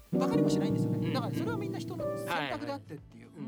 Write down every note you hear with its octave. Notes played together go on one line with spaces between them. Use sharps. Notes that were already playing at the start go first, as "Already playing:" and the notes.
E3 F#3 B3 C#4 F#4 D5
D3 G3 D4 D#4 A#4
A#2 C#3 F3
B3 E4
G4 C#5 D5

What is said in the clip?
バカにもしないんですよね。だからそれはみんな人の選択であってっていう。